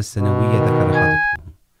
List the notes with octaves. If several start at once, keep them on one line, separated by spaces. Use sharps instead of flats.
B2
D#3
G#5